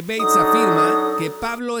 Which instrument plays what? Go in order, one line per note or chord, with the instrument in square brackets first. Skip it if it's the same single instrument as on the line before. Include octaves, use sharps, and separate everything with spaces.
[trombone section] F#3 D4 D#4 [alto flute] A4 [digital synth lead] D#6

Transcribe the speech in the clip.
Bates afirma que Pablo